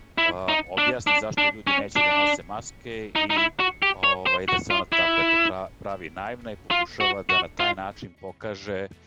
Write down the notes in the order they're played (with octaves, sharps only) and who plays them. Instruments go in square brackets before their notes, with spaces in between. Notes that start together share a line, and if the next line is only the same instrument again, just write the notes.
[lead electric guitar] E4
D#4
D4
D4
D4
C#4
D4
D#4
D#4
E4
F#4
G4
C#5
C5
F#4
F4
E4
F4
F#4
F#4
F4